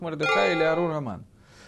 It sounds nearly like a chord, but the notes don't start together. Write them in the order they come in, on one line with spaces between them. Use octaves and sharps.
C5 G5 A4 G#5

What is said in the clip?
Мордыхай или Арур Аман.